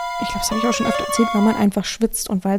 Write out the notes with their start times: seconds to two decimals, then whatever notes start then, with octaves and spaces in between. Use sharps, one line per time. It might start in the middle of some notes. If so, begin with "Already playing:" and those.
Already playing: F5 B5
0.52 D5 C#6
0.74 C#5
0.81 F5 C#6
0.94 D5
1.09 C#6
1.16 F5
1.37 B5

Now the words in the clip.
ich glaube, das habe ich auch schon öfter erzählt, weil man einfach schwitzt und weil